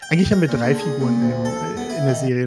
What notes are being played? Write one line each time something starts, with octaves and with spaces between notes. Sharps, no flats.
G5
A#4
A#2
D3
G#4
A#2
D2
A4
B3
E4
D#3